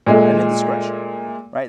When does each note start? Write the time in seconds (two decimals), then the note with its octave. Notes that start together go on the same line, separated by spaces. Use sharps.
0.07 A#2 G#3 A3